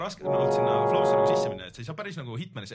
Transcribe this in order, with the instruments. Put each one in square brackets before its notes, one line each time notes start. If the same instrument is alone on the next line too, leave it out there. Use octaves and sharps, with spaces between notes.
[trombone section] A#2 C#3 F#3 G#3 C#4 G#4